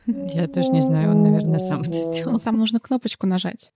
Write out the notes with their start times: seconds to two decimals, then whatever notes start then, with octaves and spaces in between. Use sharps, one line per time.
0.12 C#4
0.56 C4
1.01 G#3
1.45 F#3
1.90 E3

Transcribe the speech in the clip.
Я тоже не знаю, он, наверное, сам это сделал. Там нужно кнопочку нажать.